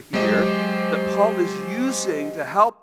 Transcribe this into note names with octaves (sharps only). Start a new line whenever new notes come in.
F#3 G#3 G4 C5 D#5